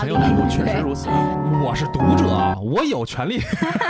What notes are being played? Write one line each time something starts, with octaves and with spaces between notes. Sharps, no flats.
D#2 C#3 F#3 G5
D2 D3 F#3 A5
A#5
F#2 D3 F#3 G#5
G5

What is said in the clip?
很有难度， 确实如此啊！我是读者啊，我有权利